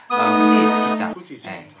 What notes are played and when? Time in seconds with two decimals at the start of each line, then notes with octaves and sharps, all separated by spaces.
0.10 A3 B3 D#4 D#6